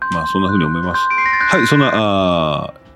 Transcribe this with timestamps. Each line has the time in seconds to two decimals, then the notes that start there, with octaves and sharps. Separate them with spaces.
0.02 C6 G6
0.25 C6
0.49 F#6
0.71 F#6
0.94 C6 G6
1.11 D7
1.17 C6 C7
1.26 A#6
1.33 A6
1.40 F#6 G6
1.64 F#6